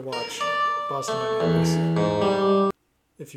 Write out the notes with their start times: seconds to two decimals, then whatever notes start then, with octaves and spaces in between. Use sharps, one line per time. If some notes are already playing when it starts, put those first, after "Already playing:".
0.13 A#4
0.41 D5
1.08 A3
1.40 E2
1.97 G#2
2.22 G3